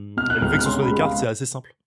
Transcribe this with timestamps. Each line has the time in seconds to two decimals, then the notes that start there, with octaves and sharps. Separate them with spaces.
0.17 B2 F6
0.30 F#6
0.42 C#2 F6
0.53 F6
0.66 C#4 C6
0.83 B5
0.91 G#3
0.99 F5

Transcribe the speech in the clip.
et le fait que ce soit des cartes, c'est assez simple.